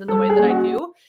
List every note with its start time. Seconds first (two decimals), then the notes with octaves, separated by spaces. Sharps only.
0.08 G3 A4
0.29 G#4
0.39 A#3 C#4
0.50 F#4